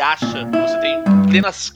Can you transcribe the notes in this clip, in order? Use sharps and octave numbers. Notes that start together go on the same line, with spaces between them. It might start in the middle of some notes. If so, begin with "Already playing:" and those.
A#2
E4
G2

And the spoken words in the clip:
acha, você tem plena